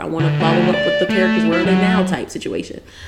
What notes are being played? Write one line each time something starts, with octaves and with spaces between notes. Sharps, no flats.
D3
A3 F#4
D5
A3
E4
F#3